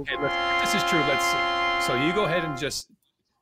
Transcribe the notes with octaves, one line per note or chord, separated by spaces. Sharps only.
C4 C#4 F4 C6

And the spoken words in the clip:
okay, listen. If this is true, let's see. So you go ahead and just